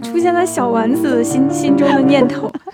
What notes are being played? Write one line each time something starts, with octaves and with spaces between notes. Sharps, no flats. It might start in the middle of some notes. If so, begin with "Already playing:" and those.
A#3
A2
E4
G3
A#3
A2
D4
D3
F4
G3
D4
D3
C#4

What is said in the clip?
出现在小丸子的心心中的念头，